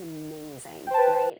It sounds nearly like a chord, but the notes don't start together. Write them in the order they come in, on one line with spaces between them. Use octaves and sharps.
G5 C5 A5 B4